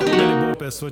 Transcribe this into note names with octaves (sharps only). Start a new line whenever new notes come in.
G4
D#4
F#4
A#3